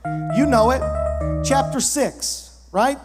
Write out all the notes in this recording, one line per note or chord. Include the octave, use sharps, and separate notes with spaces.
D#3 F5
E5
D2
D#5
D2 D#5
E5
D#5
D#3 D5
E5
D#5